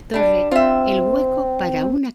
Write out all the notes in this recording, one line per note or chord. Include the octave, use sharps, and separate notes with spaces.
G3 D4
C4 F4 E5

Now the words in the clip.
torre el hueco para una